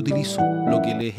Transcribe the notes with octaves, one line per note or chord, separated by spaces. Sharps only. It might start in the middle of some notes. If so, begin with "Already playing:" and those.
Already playing: A2
G3 D5
E3 F#5
F#2 E5